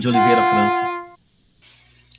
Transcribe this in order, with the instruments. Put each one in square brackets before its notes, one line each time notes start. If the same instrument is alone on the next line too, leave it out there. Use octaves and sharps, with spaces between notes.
[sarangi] F4 [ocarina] F#5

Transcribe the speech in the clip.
de Oliveira França.